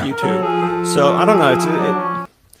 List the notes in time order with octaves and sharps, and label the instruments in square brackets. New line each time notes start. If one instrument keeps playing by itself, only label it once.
[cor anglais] A#4
[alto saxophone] F#3 [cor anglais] A4
[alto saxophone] F3 [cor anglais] G#4
[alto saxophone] F3 [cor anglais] A4
[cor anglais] G#4
[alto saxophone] F3 [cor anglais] A4
[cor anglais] G#4
E4
D#4
[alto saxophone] F#3 [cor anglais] D4
[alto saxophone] F#3
[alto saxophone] F3 [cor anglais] C#4